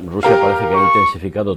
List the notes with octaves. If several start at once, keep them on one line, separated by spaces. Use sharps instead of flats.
G4 A#4 F5
C#6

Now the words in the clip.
Rusia parece que ha intensificado